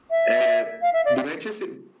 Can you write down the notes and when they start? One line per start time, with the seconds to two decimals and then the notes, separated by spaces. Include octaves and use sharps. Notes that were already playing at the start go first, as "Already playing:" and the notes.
0.11 E5
0.82 F5
0.93 E5
1.05 D5